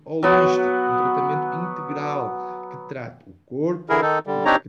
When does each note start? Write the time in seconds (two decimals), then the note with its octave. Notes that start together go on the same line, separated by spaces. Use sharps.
0.23 F#3 B3 F#4
3.89 D3 E3 E4 G#4 A#4
4.02 D#3 D#4 A4
4.27 D3 G3
4.45 C4 D4 D#4 G4 C#5 A#5